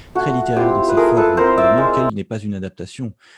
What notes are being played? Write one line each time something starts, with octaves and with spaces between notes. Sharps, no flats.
A3 F#4
C4 E4 F4 G4
B4
A3 G#4 A#4
A4 B4
C4 E4 A#4 C5
D5 E5
G#3